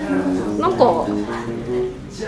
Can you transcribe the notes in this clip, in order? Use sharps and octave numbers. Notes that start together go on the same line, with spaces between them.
F#2
F#2
A#2
G#2
A#2
A#2
G#2
A#2
A#2
B2